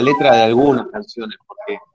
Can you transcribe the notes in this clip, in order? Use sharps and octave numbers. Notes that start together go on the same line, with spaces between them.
D6
B5
G5